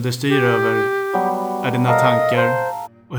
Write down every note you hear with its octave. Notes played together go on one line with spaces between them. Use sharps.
G4
F#3 G3 B3
A4 A#4 D#5 F5
C5